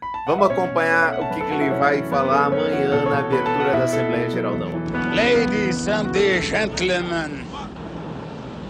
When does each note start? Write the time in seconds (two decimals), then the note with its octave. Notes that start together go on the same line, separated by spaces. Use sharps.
0.02 B5
0.14 A5
0.27 F#5
0.38 E5
0.49 B2 C#4 C#5
0.70 B2
0.90 A3 C#5
1.02 E5
1.10 A3 F#5
1.21 A5
1.30 F#2 B4 B5
1.40 A4 A5
1.51 A3 F#4 F#5
1.61 E4 E5
1.71 F#2 C#4 C#5
1.92 E3
2.11 F#2 B3 B4
2.32 A3 A4
2.52 F#2 C#4 C#5
2.72 E3 F#4 F#5
2.92 B2 A4 A5
3.06 C#5 C#6
3.13 B2
3.32 B3 B4 B5
3.46 A4 A5
3.53 B3
3.59 F#4 F#5
3.73 B2 E4 E5
3.93 A3 A4
4.14 B2
4.34 F#3
4.54 E2
4.74 E3
4.94 B3 B4
5.14 C#3
5.34 E2 B3 B4
5.55 E3
5.75 B3
5.95 C#3
6.05 F#4
6.15 A2 A4
6.36 A2
6.56 A3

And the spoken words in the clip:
Vamos acompanhar o que, que ele vai falar amanhã na abertura da Assembleia Geral da ONU. Ladies and gentlemen,